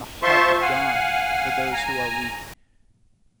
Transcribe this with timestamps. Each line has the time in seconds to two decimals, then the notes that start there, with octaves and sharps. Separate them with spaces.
0.23 F4 C5 E5 A5 C6 C#6
0.61 F5 F#5 G#5
1.72 G#5 A#5